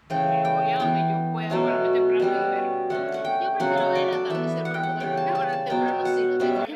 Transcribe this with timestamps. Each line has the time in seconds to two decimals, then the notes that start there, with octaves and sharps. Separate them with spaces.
0.10 C#3 E3 A3 C#4 G5
0.45 G5
0.80 E3 B3 G5
1.50 B2 F#3 A3 C#4
2.20 B2 G3 C#4
2.90 D3 A3 C#4 F#5
3.14 F#5
3.25 G5
3.60 C#3 F#3 C#4 F#5
3.78 F#5
3.95 D5
4.13 A4
4.30 E3 B3 E5
4.65 F#5
4.74 G5
4.83 F#5
5.00 C#3 G3 C#4 G5
5.17 A5
5.35 A5
5.53 A5
5.70 B2 F#3 B3 G5
6.05 F#5
6.40 B2 G3 C#4 E5